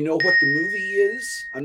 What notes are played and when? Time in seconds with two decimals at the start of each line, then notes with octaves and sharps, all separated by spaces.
0.20 A#6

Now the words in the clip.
know what the movie is. I'm